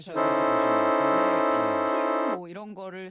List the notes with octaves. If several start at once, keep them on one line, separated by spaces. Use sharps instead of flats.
C#4 D#4 E4 A4 C5